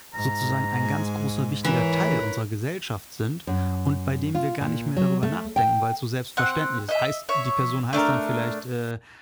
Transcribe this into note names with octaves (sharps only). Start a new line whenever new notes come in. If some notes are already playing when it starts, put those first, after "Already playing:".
G#2 A#5
G#3 G#5
E3 A#4 C#5 B5
F#2
F4
A#2
F#3
A3
G5
C4 F#5
D#5 E5
C#5 E5
A3 D4 A4 A#4